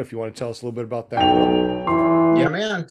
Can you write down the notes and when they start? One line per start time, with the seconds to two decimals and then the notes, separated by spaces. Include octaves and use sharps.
1.17 B1 G5 F7
1.87 E3 C6